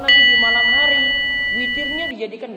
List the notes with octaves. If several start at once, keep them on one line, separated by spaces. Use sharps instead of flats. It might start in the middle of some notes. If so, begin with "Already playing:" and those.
B6 F#7